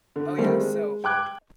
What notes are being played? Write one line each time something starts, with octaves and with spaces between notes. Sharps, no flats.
D3
D#3 G3 A3 A#3 C4
G#3
G5 D6 F#6 G#6